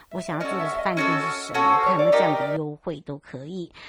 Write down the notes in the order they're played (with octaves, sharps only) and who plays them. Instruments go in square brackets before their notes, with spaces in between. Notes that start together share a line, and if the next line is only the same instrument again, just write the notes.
[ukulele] E5
D5
[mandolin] C#4 F#4 A4 [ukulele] D#5
[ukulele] E5
E5
D#5
[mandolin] C#4 F#4 A4
C#4 F#4 A4
[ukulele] C5
C#5
D5
[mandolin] D#4 G4 A#4 [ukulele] D#5
[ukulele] D5